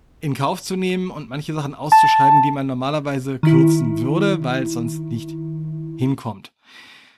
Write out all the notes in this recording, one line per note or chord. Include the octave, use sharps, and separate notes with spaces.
A5
D#3 E4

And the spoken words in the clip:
in Kauf zu nehmen und manche Sachen auszuschreiben, die man normalerweise kürzen würde, weil es sonst nicht hinkommt.